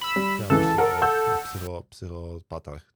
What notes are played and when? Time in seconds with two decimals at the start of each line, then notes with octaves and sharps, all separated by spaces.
0.01 B5 E6
0.16 G3
0.50 C#2 E3 A4
0.78 A#4 F#5
1.02 F#5 E6 G6